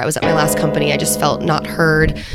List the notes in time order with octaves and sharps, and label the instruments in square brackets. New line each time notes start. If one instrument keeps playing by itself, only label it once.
[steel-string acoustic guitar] D2 G#3 B4